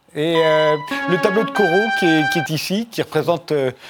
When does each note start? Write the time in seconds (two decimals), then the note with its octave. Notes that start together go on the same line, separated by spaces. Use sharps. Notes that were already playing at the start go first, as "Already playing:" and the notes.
0.35 B5
0.91 C#4
1.55 G5